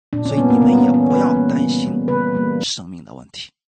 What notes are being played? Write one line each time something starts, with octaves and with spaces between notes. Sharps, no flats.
A#2 D4
C#4
G3 A#3 B3
A#3
C#3 B3
C#4
E3 G3 A#3
C#4
C#3 B4
E3 G3 A#3
C#3
E3 G3 A#3
C#3 B4
E3 G3 A#3